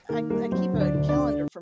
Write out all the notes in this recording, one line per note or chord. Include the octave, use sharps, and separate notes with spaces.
D#3 A#3 A#4
G3 A#3 A#4
F#3 C4 C5
D2
D4 D5
D2
D4 D5
D3